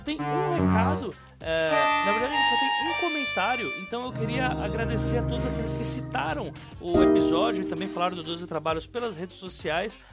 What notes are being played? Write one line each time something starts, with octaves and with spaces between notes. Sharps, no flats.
D3
F#2
D4 D#5
G#5 A#5
D5
C#2 C3 D#3
A#3 D#4 E4 G4 D#5 F5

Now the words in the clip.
tem um recado. É, na verdade, a gente só tem um comentário. Então eu queria agradecer a todos aqueles que citaram o episódio e também falaram do 12 Trabalhos pelas redes sociais.